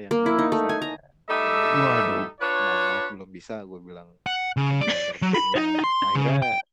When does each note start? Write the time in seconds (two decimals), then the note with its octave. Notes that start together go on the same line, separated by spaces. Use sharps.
0.11 A#3
0.26 E4
0.39 D#4
0.52 A3
0.69 G#5
0.82 A#5
1.30 G3 A3 D#4 A4 E5
2.40 D4 F4 B4 C#5
4.27 F#5
4.57 C#3
4.81 D5
5.22 F#3
5.34 B5
5.56 D#4
5.84 C6
6.15 C#3
6.42 G5